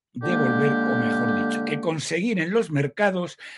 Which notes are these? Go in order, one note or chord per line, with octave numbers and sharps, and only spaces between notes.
D3 G#3 A#3 G4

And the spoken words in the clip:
devolver, o mejor dicho, que conseguir en los mercados